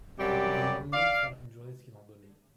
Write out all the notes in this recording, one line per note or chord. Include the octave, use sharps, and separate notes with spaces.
F#2 C3 G3 G4 D5
D5 F5